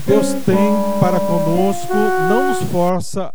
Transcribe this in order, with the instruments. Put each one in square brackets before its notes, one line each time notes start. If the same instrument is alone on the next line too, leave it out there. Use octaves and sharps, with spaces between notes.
[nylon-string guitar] G3 C4 C#4
[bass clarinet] G3 [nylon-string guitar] G#3 D4 A4
[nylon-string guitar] F4
[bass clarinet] F#4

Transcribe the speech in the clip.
Deus tem para conosco não nos força